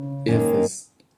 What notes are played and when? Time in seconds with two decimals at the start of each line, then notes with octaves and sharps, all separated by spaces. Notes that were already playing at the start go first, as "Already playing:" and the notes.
Already playing: C#3
0.28 G#2 D#3 A#3 C#4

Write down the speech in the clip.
ênfase